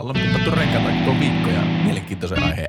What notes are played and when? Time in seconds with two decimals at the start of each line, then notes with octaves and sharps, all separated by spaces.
0.15 A1 B2 F#3 A3
0.55 E2 G2
2.36 E1 B1 D4 C#5 G#5